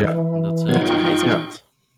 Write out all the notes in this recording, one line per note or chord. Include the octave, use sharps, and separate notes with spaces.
E3
B2 D#3 F#3 B3 F4 G#6
D#4 F4 G5 C#6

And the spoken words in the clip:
Ja. Dat, Niet vergeten ja. dat.